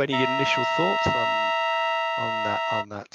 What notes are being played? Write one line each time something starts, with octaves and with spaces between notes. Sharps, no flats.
E5 A#5